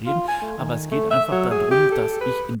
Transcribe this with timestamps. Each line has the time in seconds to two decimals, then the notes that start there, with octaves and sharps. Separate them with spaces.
0.06 F4
0.28 G#5
0.41 A3
0.57 D#3
0.91 A3
1.11 E5
1.32 F#3
1.51 G#4
1.71 G4
1.92 A4
2.21 B4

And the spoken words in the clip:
reden, aber es geht einfach darum, dass ich in